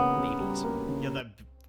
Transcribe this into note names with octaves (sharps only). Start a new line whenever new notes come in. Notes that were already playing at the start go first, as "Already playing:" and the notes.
Already playing: C#3 A#3 B3
C#3
G3
A#3
C#3